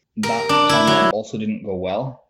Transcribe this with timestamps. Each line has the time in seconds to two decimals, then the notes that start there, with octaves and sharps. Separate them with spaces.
0.23 A#4
0.49 D4
0.69 E4
0.87 F#3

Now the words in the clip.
That timeline also didn't go well.